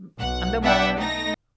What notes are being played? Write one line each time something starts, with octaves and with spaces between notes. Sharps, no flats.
B1 F#5
B3 D4 E5 F#5 G5
A3 D#4 A#6